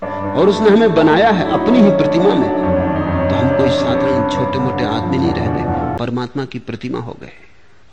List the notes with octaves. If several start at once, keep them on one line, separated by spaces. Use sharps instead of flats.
G2 D4
G2
A3
E3
A3
A3
F#3 D4
E4
D#4
F#3
C#4
D#3
C#4
A3 D4
F#3 D4
F#3 D4
F2 C#4
D4
D#3
D#4
F2 C#4
C3 C#4
D4
C#4
C3
D4
C3
C#4
G2 C#4
G2
G2
D3
G2
F3
E2 D4
D4
B2
E2
F4
A4